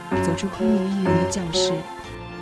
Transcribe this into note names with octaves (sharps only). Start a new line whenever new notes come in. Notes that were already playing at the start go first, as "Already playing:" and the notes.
F#2
F#3
F#2
F#3